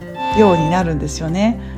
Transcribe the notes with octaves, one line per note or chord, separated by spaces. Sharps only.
C4 A5